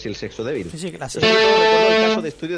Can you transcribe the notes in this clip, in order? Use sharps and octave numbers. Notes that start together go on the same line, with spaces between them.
A3